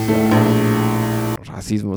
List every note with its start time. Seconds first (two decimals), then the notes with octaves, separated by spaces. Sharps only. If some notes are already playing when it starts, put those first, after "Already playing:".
Already playing: A2
0.08 A3
0.31 A#1